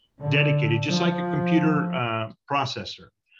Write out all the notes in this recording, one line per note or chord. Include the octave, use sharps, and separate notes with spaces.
D3
F3